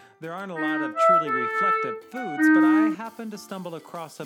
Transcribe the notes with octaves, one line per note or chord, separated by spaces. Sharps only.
D#4
E5
A4
F#5
D#4